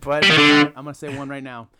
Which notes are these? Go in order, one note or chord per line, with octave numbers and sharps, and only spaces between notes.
G3
D#3
D3